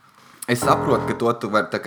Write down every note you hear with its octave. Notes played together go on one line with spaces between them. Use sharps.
E1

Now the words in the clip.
Es saprotu, ka to tu vari